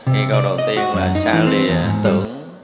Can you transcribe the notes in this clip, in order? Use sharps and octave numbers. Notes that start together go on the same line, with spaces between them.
C3
D5
D#5
F#4
F#2
D#4
E3
C4
E2
G#2
G3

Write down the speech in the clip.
Ngay câu đầu tiên là xa lìa tưởng